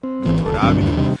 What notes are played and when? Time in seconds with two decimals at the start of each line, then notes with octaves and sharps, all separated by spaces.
0.03 C4
0.25 G#1 E3 B3
0.46 F#1 D#2 A4
0.62 B1 G2 D3 F#3 C4
0.81 D#2 D4
0.97 C3 D#3 G3